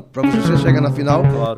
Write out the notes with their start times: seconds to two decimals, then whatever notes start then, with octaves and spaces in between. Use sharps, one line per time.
0.23 C#4
0.33 A3
0.45 E3
0.55 C#3
0.67 C3
1.10 C#3
1.24 C#3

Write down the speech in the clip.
Para você chegar na final, Claro.